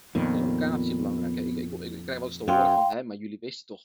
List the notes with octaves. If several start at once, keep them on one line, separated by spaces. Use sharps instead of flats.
F2 A#2 D#3 B3
F#2 F5 G5 C6